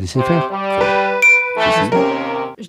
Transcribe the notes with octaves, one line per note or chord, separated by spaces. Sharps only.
C3 C5
G3
B4
D7
E3 A3
D#2 C3 C#4 A#4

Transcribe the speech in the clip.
laissés faire. Très bien. Cécile? Je